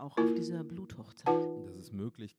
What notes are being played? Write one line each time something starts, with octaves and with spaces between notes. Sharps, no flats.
A#3 E4 F4 A#4
E3 D#4 F4 B4 F#5 A5